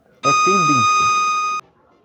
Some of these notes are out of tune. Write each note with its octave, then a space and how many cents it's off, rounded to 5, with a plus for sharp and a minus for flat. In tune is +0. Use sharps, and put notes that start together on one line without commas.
D#6 -5